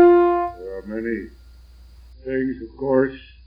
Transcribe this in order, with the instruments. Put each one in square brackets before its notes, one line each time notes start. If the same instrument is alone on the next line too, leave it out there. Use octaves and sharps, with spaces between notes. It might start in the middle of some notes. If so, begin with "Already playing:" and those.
Already playing: [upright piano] F4